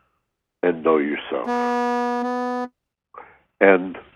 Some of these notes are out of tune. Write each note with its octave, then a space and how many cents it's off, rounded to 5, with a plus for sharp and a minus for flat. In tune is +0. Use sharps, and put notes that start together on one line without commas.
B3 -30
B3 +5